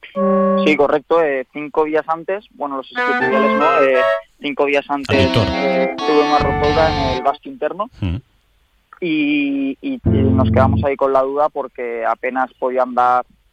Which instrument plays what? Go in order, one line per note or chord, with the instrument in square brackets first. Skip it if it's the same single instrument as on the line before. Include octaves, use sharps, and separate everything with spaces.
[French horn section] G3 [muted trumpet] C#5
[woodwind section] B3
D#2 C3 B3 G5 A5
A3 C5
C#3 A#4 C5 F5 D#6 E6
C#5 E5 A#5
[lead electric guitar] F#3 [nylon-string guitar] C4 E4
[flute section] G#4 F5 G5
[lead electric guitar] C#4 [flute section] D4 A4 F#5
[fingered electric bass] F#1 D#2
[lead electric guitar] C5 A5
[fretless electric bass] F2 A2 F3 A3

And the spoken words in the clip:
Sí, correcto. Eh, cinco días antes, bueno, los isquiotibiales no, eh, cinco días antes eh, tuve una rotura en el vasco interno mm. y, nos quedamos ahí con la duda porque apenas podía andar